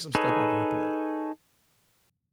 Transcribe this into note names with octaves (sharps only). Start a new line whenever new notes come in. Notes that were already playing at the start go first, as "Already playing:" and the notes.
D#4 G#4 A4 B4 C#5